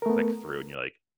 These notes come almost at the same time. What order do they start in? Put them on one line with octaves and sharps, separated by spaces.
A#4 A3 B3